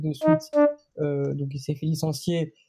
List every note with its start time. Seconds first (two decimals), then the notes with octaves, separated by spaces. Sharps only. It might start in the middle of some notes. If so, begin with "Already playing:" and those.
0.23 D#4
0.54 D4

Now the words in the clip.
de suite. Euh, donc il s'est fait licencier.